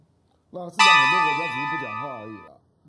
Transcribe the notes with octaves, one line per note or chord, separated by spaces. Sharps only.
A5 B5 D6 D#6